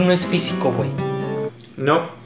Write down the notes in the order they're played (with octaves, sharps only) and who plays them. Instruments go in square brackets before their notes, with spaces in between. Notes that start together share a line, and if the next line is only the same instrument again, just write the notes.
[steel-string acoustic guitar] G3 G#3 [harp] B3 C4 E4
[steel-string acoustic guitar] F#3 G3 [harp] D5
[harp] C#3
[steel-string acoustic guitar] G3 G4
[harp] G#3 A4 C#5